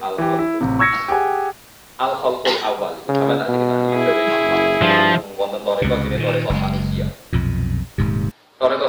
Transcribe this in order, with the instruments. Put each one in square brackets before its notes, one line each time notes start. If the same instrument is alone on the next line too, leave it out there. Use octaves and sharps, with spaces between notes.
[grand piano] E3 G4
E4
A1 C3
C#6 E6 G#6 A#6 C#7
G4 G#4 F#5 G#5
[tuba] C#3
B2
[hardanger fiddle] E4 G#4
[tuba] F#1
[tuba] G2 [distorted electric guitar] F3
[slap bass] C#2 C3
A#2 D3 D#3
F#1 B2 G#3
B1 F2 A#2
D#1 G#2 C3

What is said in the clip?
al khalqul awal. Al khalqul awal itu sama tak cerita ini Dewi Imam Sanusi kan tentang wonten toreko sini toreko Sanusia. Toreko